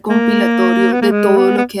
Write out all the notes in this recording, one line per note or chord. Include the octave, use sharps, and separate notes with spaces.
A#3
B3
A#3
G#3
B3
B3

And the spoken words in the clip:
compilatorio de todo lo que